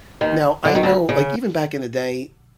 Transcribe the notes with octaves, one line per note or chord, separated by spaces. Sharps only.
D#2 D#3
D3
D#3
D2 D3
C#3